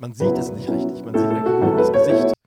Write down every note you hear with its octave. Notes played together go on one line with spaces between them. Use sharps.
E2 C#3 F#3 B3 E4 B4
B2 F#3 C#4 E4
A2 A3 E4 A4
A4
F#4
E2 E3 A3 A4
B4
C#5
B2 A3 E4 C#5